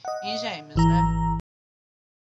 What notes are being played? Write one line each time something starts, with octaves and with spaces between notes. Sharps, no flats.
D#5 F#5
G#1 E3 A#5